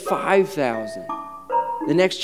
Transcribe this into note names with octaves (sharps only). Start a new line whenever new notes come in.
G#4 A#4 C#5 F#5
A5
E5
C#4 A5 D6
B4 C5 D5 A#5 B5
D#4 G4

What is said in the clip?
5,000. The next